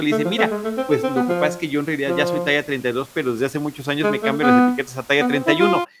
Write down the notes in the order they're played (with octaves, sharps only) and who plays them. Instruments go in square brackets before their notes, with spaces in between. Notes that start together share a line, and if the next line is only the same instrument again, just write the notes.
[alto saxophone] A3
F3
A3
G#3
A3
C4
A4
C4
B3
F3
F3
G#3
A3
B3
B3
C4
E4
F4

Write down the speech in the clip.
le dice, mira, pues lo que pasa es que yo en realidad ya soy talla 32, pero desde hace muchos años me cambio las etiquetas a talla 31.